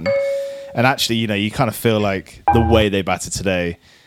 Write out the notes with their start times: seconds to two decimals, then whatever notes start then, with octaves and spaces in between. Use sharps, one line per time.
0.06 C#5
2.48 E2